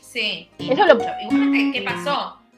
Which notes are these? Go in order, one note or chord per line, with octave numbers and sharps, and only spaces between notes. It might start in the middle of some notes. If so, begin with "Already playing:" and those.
D3
A#4
F#5
C#4
G3
F3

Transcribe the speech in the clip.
Sí, y Eso no lo- mucho. Igualmente, ¿qué pasó?